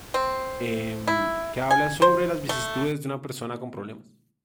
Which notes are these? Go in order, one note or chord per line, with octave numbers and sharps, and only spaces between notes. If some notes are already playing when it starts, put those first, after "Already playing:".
C4
E4
G#5
C5
A3